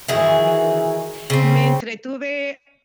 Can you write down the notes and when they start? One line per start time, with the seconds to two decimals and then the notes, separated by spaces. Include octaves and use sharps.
0.08 D#3 E3 F#4 G#4
1.30 C#3 C4